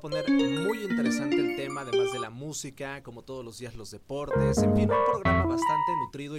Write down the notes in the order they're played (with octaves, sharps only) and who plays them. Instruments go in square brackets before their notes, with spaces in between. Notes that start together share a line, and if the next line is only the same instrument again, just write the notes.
[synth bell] C5
C#4
A#4
F6
B6
A#3
D4
F4
C#7
D6
G4
D6
[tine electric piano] C#2 A#4 C5
G2 G#3 A#3
A#4 C5 D5 B5 C#6
G#1 F2 E5 C#6 B6
E4
A#5 B5